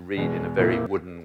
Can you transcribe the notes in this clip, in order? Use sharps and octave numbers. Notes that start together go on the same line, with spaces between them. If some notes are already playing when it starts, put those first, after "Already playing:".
E2 B2 G#3
A#1 A#2 A#3 E4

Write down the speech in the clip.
read in a very wooden